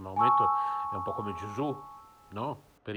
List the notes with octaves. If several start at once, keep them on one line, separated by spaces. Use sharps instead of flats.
G#5 A5 C#6 E6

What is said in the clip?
Maometto è un po' come Gesù, no? Per